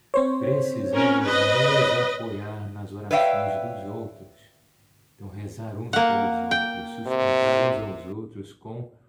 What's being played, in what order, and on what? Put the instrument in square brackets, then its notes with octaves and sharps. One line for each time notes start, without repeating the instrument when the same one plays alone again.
[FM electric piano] C4 C5 C#5
[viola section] C#4 A#4
B4 D#5
[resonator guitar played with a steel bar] B4 C#5 D5 E5 F5 G5
[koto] A#3 F#5
G5
[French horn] C3